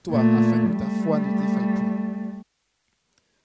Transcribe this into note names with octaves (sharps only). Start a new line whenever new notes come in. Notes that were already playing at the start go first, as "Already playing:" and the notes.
A#2 A3
G3 A3